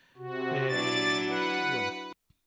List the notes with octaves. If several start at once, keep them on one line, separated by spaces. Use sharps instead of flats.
C3 F#4
F#3 D4 E4 D5 A6
B4 F#5